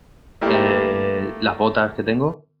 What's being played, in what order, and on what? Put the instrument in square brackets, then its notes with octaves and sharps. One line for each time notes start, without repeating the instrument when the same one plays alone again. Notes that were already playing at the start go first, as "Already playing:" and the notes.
[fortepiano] A3 A#3 E4 G4